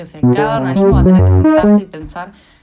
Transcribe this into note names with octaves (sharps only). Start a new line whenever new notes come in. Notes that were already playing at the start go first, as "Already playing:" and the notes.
B2
D3
C3
G3
C2
F#3
F#2
D#4
G#3